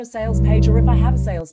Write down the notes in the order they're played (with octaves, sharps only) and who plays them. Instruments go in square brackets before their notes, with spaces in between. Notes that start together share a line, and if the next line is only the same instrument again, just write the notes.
[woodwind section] C2 C3 F#3